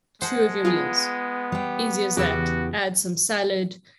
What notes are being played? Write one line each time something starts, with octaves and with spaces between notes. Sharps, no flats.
G#3 C5 F#5 A5
B3 F4 G#4
G3 G5
E2 C#3 E3 F#4 G4 E6